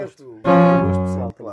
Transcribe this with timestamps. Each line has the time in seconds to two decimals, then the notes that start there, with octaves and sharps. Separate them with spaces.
0.45 F3 C#4
0.78 F#2